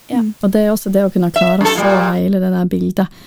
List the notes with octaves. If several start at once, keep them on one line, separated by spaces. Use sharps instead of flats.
E5
F#2 A4
A#2 G3